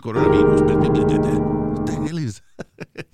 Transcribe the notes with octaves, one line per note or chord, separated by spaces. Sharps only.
F1 D#2 D#3 G#3 G4 A#4
F1 D#2 D#3 G#3